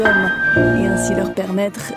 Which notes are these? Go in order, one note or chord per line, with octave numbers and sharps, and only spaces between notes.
G6
A#1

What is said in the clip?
hommes et ainsi leur permettre